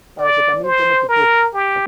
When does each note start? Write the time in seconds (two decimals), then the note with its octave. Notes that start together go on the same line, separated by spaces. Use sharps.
0.19 D5
0.64 C5
1.09 A#4
1.54 G4